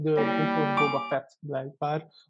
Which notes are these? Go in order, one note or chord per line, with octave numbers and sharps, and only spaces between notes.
G3 A#3 C#5
G#5 D6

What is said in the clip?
de Book of Boba Fett, blijkbaar.